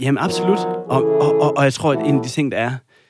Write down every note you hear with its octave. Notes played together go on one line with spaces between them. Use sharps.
D#3 F3 F#3 B3 F4 A#4
C#3 E3 E4 G#4 A4
A2 E3 A3 E4 F#4 G4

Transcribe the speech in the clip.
Jamen, absolut. Og, og, og, og jeg tror, at en af de ting, der er